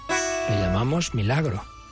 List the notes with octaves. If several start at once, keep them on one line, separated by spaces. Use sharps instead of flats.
E4 F#4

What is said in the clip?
Lo llamamos milagro.